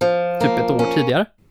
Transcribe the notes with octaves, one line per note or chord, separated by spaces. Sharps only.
F3
A#3
C#4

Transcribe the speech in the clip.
typ ett år tidigare.